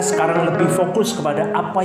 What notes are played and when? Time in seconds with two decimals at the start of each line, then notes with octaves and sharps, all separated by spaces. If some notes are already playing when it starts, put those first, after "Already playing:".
Already playing: G#4
0.13 D#4
0.24 F#4
0.36 F3
0.55 G#3
0.58 F#3 B3
0.94 A#3
1.29 G#3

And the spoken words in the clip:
sekarang lebih fokus kepada apa